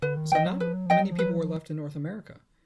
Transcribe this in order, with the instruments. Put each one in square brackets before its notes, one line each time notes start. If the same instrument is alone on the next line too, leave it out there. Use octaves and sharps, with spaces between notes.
[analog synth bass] D3 [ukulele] B4
[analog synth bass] D#3
[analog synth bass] E3 [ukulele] D#5 G5
[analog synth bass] F#3
[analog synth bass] F3 [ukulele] B4
[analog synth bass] F#3
[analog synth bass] F3 [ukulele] D#5 G5
[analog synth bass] F#3
F3
[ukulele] B4
[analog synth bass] F#3
F3